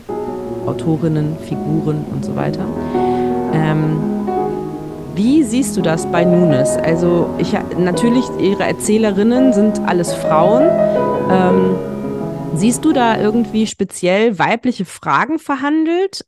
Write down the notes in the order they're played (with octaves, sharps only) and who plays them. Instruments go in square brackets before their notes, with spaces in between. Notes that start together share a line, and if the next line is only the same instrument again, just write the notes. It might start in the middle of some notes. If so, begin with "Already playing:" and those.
[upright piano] B1 G#4
F#3
A#2
B1
F#1
F#1
F#2
F#1
G#2 F#4
G#1
G#2
G#1
F#3
D#3
E2
E2
B2 F#4
F#3
A#3
C#2
B3
G#3
C#2
C#2
F#4
D#3 G#4
D#3
D#3
E2
F#1
E3
G#3
G#3
C#3 F#4
C#2 F#4
C#2 D#5
C#2 D#5
B2 D#5
E2
F#3
E2
F#2
F#2
F#2
E3
D#3 B4
D#2
D#2
D#2
B2
C#2
C#2
C#2
C#2 D#5
G#3
C#2
G#3
E3 C#5
G#2 D#5
E3 D#5
G#1 E5
G#1 D#5
C#3 B4
G#1 B4
C#3 B4
F#2 A#4
F#2
G#3
C#3
E3
C#3
D#2
C#3
C#3 F#4
G#3